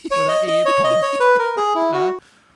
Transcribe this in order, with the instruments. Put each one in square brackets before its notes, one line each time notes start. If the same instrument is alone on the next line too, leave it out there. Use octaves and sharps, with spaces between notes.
[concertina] C#5
D#5
D#5
C#5
D#5
C#5
B4
A#4
G#4
E4
F#4